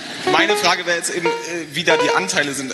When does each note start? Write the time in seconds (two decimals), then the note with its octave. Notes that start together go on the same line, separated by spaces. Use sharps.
0.27 F#4
0.39 E4
0.50 G#4
1.25 A#4
1.90 A#4
1.99 B4
2.09 A#4